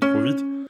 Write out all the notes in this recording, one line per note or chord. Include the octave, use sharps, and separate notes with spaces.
C#4